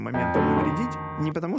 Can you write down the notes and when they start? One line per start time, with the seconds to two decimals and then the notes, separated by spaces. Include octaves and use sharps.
0.14 F2
0.34 D3 F#3 A3 C#4
0.57 D#3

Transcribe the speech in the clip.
моментом навредить. Не потому,